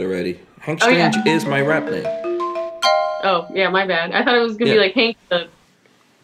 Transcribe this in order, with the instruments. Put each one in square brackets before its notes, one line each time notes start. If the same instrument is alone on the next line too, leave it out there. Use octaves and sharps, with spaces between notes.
[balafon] B5
A3
G#3
A#5
C#5
C#5
D4
A#4
E5
F4
C6
E5
[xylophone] D#5 F5 G5 C6 F6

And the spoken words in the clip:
already. Hank Oh, yeah. Strange is my rap name. Oh yeah, my bad. I thought it was gonna be like Hank the.